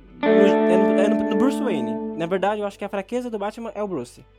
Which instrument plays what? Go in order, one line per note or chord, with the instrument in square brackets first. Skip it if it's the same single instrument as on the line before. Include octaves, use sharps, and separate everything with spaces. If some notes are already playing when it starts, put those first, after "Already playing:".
[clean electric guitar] A3 D4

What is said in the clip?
no- é, no, é no- no Bruce Wayne. Na verdade, eu acho que a fraqueza do Batman é o Bruce.